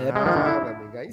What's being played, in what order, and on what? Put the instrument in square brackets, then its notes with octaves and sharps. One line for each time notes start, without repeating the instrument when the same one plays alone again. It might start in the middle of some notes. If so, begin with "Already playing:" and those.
[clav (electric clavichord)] G#3
F3
D3
E4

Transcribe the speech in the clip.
época. Ah, meu amigo, aí